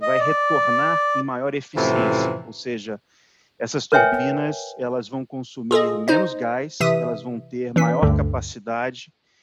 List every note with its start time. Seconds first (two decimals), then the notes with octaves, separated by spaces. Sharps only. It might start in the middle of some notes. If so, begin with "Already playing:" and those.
0.02 D#5
0.20 D5
1.75 F#2 A2 C3 E3 F3
3.92 A#4 B4 C#5 E5 G5 G#5
5.71 F4 G#4 A4 D#5
6.08 D#4 C5 D#5
6.80 C3 E3 E5 D#6 D#7
7.76 E3 C#4 B6
8.02 D2 G2 D3